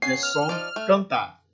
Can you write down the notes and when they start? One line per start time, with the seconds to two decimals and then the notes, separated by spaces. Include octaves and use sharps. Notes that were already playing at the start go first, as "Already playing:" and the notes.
0.02 B3 C#4 C7
0.23 F6
0.49 F3 D#4 D5
0.76 A3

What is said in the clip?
Né? Song, cantar.